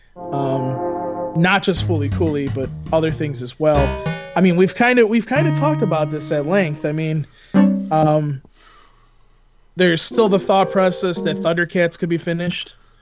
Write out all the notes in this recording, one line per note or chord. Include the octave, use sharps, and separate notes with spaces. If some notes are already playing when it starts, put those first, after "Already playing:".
G#2 C3 F3
G#2
F#2
A#3
A2
D#2
A#1
A#2
C2 C3 G4 D#5 B5
E3 C#5
D3 D#4
G3 C4 D4 C#5
B3 F4 F#4 B4
G4
G4 A#4 C5 C#5 G5
G3 G#3 F#4 A#4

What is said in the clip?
Um, not just FLCL but other things as well i mean we've kind of we've kind of talked about this at length i mean um there's still the thought process that thundercats could be finished